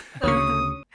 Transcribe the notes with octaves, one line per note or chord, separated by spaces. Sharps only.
D2 C#3 C#5 C#6 D#6